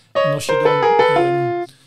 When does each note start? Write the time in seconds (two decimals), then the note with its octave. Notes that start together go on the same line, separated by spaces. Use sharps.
0.15 C#5 D#5
0.49 A#4 C5
0.65 A4 B4
0.82 G#4 A#4
0.99 A4 B4
1.16 F4